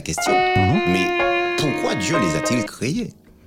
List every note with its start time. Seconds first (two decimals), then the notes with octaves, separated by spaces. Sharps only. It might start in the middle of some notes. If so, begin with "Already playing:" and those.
0.18 F5
0.26 F#4 D#5 F#5
0.73 F4
1.19 C#5 F5
1.66 D#4
2.13 C5 D#5
2.44 C5 D#5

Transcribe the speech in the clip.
question. Mais pourquoi Dieu les a-t-il créés